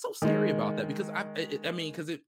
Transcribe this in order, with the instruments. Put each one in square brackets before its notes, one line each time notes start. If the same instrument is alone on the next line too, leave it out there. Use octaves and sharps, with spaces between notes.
[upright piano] D#3 G#3